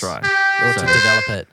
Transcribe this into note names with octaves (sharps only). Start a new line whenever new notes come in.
G4
C5